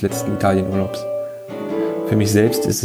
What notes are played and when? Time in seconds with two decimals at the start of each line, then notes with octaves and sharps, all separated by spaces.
0.08 A#2 B3 C#4 F#5
0.72 G4 C5 D5
1.48 D#3 F#3 G#3 D4 E4
1.68 E3 F3 G3 E4 A4 B4
2.45 C4 D4 F4 G4 A4